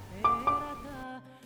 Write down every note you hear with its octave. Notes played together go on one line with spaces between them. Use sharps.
D6
D6